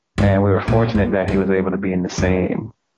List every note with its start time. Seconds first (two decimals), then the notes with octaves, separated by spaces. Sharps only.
0.18 G2
0.68 A#2
0.95 F#2
1.28 G3
2.18 F2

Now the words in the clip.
And we were fortunate that he was able to be in the same